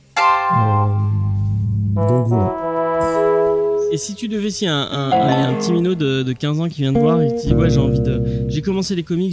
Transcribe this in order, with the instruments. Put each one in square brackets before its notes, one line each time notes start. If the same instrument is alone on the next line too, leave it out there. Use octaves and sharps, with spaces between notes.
[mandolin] G4 C5 F5 A5
[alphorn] E3
[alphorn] F#3 [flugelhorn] E4
[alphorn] E3
[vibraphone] G#4
[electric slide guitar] C#4
[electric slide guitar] F2 A2 E4 [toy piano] C5 F#5
[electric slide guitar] C#4 B4 C#5 [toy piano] D#5 A5
[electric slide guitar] G#3 G#4 A#4
[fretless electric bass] A#3
C2 A#2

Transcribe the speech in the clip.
Euh, donc voilà. Et si tu devais, si un, un, il y a un petit minot de, de 15 ans qui vient de voir, il te dit ouais j'ai envie de, j'ai commencé les comics,